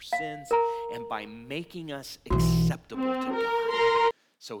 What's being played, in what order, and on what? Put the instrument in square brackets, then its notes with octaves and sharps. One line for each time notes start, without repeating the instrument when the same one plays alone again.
[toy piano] F5
A#4 A#5
[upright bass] B1 E3 [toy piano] F#4
[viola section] C4
A#4
A#4 A#5 C6